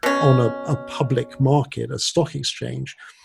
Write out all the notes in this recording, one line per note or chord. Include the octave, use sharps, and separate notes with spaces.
B2 C#4